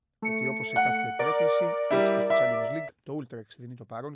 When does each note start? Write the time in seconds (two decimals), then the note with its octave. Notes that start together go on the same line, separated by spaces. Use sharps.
0.22 A3 C#7
0.76 F#5
1.19 A#4 D5
1.91 G3 E4
2.30 E5